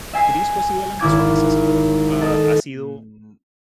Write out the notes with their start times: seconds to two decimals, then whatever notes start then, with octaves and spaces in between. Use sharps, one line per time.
0.13 E5 G#5 C7
0.99 G#1 E4 D6 G#6
2.21 A4 D#5